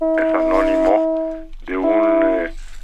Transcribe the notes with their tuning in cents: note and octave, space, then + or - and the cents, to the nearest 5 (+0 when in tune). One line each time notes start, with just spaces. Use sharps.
E4 -40
E4 -5